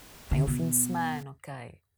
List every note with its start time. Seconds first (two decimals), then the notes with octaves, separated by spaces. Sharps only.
0.31 D3
0.47 B2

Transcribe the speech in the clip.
Tem o fim de semana, ok.